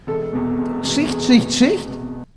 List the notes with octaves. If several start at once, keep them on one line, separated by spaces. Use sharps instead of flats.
E1 A4
E2 B2
E1
E2 B2
E1 G#4
E2 B2
E1
E2 B2